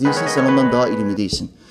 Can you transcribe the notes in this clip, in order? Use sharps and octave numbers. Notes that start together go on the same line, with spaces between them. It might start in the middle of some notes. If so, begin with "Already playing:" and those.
D#3 G#3 B3 D#4 B4
C#5
D#5
C#5
B4